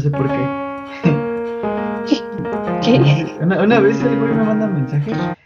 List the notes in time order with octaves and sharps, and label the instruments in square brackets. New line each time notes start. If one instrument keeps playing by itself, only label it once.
[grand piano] C#4
C#4
A#3
G#3
A#3
A#3
G#3
F3
D#3
C#3
C#3
D#3
D#3
F3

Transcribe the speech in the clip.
sé por qué. ¿Qué? una, vez el güey me manda un mensaje